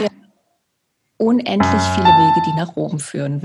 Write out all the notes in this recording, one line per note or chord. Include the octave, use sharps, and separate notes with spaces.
F#2
A5